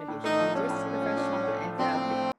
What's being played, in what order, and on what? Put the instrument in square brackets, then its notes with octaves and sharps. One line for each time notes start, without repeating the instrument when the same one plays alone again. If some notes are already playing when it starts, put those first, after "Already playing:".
Already playing: [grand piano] D4
A2
[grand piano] A3 [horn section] D#4
[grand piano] F3
[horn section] C#4 [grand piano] D4
[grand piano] A2
A3
F3
D4
A2
A3
F3
[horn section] C4 [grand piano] D4
[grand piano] A2
A3